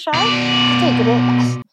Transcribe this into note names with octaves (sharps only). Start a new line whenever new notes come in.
B2 D5